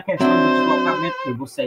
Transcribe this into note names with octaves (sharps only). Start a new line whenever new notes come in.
F#3 C4 D4 C5 E5